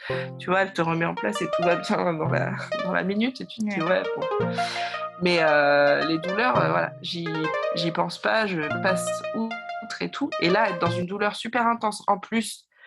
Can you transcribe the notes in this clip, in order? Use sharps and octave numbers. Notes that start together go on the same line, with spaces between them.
C3 F3 C4
A#4
D5
D#5
F5
D#5
C3 F3
D#5
D5
D#5
D5
A#4
C5
G#4
A#2 F3 A#4
F5
F5
D#5
F5
D#5
F5
D#5
C5
D5
C3 D#3 D#5
G#4
A#4
C5
D5
D#5
D#5
A#2 F3 F5
D#5
D#5
D#5
F5
F5
D#5
D#5
D5
C5
A#2 F3 C5